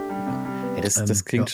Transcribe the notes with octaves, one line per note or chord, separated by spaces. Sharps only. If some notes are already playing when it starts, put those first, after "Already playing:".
Already playing: A3 D4 G4
G3
C3
G3
B3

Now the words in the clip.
Ja. Hey, das, das, ähm, klingt ja.